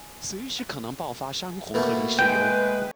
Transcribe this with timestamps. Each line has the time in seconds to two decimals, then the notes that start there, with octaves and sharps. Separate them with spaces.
1.74 B2 A3 A#3
2.19 G#3 B4 G5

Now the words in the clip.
随时可能爆发山洪和泥石流，